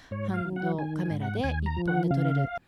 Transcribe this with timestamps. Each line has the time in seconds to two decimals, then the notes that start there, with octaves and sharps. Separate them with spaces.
0.11 G#2 C#5
0.34 F5
0.45 F#3
0.56 F#5
0.78 D#3 G#5
1.00 G#5
1.11 G#2
1.22 F#5
1.44 D#2 G#5
1.66 A#5
1.76 F3
1.88 F#5
2.11 C#3 F5